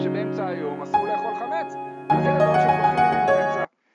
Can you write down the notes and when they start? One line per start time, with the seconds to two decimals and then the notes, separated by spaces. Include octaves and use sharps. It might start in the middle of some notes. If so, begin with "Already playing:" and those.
Already playing: C#3 F#3 D#4
0.94 G#5
2.10 D#2 D#3 F#3 D#4 G#5
2.25 C#5
2.40 D#5
2.54 F#5
2.69 G#5
2.84 G#5
2.97 F#5
3.12 F#5
3.28 C#5